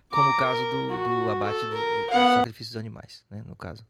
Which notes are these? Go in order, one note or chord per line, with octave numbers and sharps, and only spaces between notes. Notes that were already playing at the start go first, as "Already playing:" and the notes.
A#5 D6
A#4
F#4
A4
A#4
B3 F#5